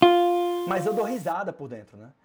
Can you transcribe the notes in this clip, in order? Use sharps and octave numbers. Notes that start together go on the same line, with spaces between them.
F4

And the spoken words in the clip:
Mas eu dou risada por dentro, né?